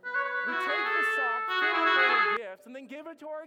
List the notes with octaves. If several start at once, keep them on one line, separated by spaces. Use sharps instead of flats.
B4
C#5
B4
E4
F#4
G#4
A4
F#4
G#4
E4
F#4
G#4
A4
G#4